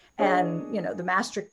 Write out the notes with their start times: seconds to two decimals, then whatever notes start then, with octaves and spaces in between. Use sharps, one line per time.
0.19 D4 G#4 C#5 D#5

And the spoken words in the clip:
And you know the Maastricht